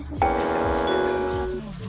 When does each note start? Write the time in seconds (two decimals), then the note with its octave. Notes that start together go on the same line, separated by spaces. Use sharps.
0.22 E2 A#3 C#4 G5
0.87 F#4